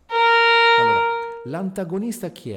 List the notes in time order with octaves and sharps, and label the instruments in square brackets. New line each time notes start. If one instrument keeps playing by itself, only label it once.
[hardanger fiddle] A#4